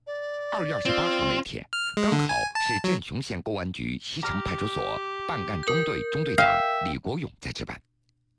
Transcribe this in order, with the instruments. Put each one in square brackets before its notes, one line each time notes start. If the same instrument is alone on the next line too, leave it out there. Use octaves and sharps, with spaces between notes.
[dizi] D5
[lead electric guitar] C4 [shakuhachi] F4
[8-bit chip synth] F6
G#3
D3
G#5
A5
F#3
[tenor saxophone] G4 [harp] A#5 F6
[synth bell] A#4 G6
[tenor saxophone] E5 [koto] F5 [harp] G5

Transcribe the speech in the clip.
二月二十八号那天。刚好是镇雄县公安局西城派出所办案中队中队长李国勇在值班。